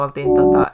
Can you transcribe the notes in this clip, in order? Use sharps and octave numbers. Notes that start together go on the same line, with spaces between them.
C#2 C#3 F#3 D4 F#4